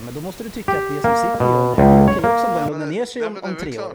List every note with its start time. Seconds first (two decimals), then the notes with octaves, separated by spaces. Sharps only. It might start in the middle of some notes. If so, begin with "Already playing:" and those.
0.68 G4
1.04 A#3
1.40 B2
1.78 C#2
2.08 C#5
2.24 A#3